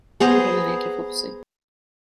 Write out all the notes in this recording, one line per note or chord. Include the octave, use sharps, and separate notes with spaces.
B3 G#4 C5 A#5